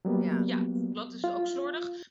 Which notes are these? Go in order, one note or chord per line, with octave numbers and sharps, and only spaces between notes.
F#3 G3 A#3 B3
F4